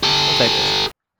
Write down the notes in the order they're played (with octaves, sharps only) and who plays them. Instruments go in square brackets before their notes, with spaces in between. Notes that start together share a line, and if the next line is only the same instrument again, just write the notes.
[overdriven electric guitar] G4 A4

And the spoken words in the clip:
Οκ. φέτος.